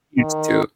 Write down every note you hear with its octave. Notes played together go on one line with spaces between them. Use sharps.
D#3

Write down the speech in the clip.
weird too.